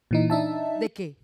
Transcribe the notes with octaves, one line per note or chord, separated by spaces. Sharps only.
A#2 E3 D#4
D4 D#4 E5 A5